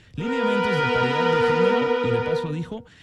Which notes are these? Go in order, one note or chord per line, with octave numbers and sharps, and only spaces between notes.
B3 A#4 B4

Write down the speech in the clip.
lineamientos de paridad de género y de paso dijo